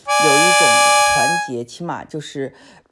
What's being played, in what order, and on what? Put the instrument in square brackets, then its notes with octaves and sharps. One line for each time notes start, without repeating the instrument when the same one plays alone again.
[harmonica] D5 G#5